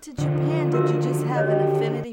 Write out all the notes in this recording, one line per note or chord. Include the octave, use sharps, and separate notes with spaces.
D3 D#3 F3
F#4 A#4 E5
D4 F#4 G4 C#5 D#5